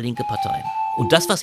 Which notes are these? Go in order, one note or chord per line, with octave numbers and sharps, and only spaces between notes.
G#5
G5
A5
F4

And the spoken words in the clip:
linke Parteien. Und das, was